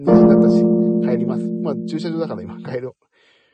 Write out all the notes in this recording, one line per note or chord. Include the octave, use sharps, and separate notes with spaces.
F3 G#3 A3 F4 A#4 D5